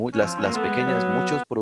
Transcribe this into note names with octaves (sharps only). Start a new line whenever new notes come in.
C#4
F3 C4
C#4
A#3 C4
A3 B3
G#3
G3
F#3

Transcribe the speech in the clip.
las, las, pequeñas, muchos